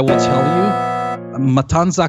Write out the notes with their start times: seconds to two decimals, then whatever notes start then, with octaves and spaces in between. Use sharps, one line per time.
0.08 A#2 F3 B3 C#5 D#5 E5